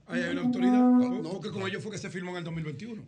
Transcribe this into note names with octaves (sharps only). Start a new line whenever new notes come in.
B3
C#4
B3
B3